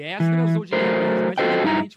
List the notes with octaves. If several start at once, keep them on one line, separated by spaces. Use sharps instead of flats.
E3
F#3 A3 A#4 C5
F4 F#4 A4 C5 D#5 G5
G2 D#4 E4 A#5